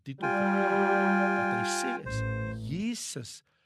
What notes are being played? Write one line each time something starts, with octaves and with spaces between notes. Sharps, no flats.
G3 F4 G5 G#5
A1 C5